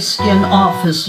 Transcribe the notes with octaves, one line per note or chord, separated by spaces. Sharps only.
F#2 B4
F#3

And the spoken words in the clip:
skin off his